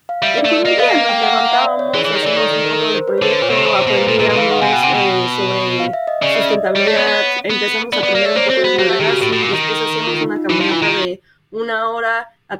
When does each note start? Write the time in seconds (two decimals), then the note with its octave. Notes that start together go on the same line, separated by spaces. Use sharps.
0.09 F5
0.22 G3 E5
0.37 D5
0.45 A3
0.51 D5
0.65 A#3 D#5
0.78 B3 F5
0.89 A#3
0.94 F5
1.09 G5
1.23 F#5
1.37 F5
1.52 E5
1.65 D5
1.79 C#5
1.94 E3 G#4
2.05 E3 C#5
2.15 D#3
2.23 D5
2.26 E3
2.37 D#3 A4
2.51 A4
2.65 A#4
2.79 A#4
2.94 C5
3.08 B4
3.18 C#5
3.22 D3 C5
3.42 A#2 C#5
3.50 B2
3.57 C3
3.65 C#3 C5
3.76 C3
3.79 C5
3.87 B2
3.93 B4
3.97 A#2
4.08 A#2 A4
4.19 A#2
4.22 B4
4.30 A#2
4.37 F5
4.40 E3
4.51 D#3 F#5
4.61 C3 G#5
4.72 B2 G5
4.83 C3 F#5
4.94 B2
5.80 F5
5.93 E5
6.07 D#5
6.22 C#3 D5
6.36 E5
6.51 D#5
6.65 D5
6.76 G3 C#5
6.87 A3
6.94 B3 C#5
7.07 B3
7.50 B3
7.92 B3 D5
8.03 B3
8.07 D5
8.15 A#3
8.21 C#5
8.25 A3
8.36 A#3 C5
8.46 C5
8.50 C4
8.57 F#4
8.65 B3
8.79 A#3 G4
8.89 A3
8.93 G4
9.00 D#3
9.07 C#3 F#4
9.22 A2
9.33 A2
9.42 A#2
9.54 D#3
10.07 F4
10.21 D#4
10.36 D#4
10.50 E3 E4
10.61 F3
10.71 E3 F4
10.82 D#3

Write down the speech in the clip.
ir con el día, nos levantábamos, hacíamos un poco del proyecto, aprendíamos eh, sobre sustentabilidad, empezamos a aprender un poco de Malagasy, después hacíamos una caminata de una hora a